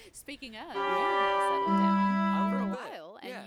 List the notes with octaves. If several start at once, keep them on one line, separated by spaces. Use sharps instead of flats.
C#4 G4 D5 B5
G3 E4